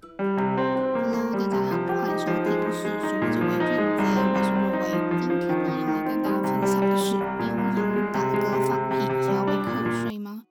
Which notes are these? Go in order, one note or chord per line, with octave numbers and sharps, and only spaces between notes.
G3
C3
C4
C4
A#3
A#3
G3
C3
F3
G4
D#4
F3
G#3
D#4
G#3
D#4
A#2
F3
D#4
G#3
C2
C4
C2
C4
D#4
F3
F3
F3
D#3
D#3
D#3
C4
G3
C3
G3
G3
G3
C2
A#2
C2
G#3
G#3
C3
G#3
C3
C3
C3
C3
G3
D4
A#2
A#2